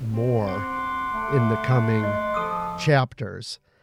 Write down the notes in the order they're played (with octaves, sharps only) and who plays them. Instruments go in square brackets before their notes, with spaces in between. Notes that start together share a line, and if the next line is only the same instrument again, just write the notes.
[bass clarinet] C4
[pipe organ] F#5 C6 D6
[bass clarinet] A3
[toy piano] D#5
[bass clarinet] F3 [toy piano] A4 D#6 E6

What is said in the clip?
more in the coming chapters.